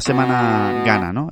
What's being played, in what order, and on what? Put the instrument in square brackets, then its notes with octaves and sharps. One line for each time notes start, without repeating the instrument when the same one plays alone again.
[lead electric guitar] B2 F#4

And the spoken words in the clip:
semana gana, ¿no?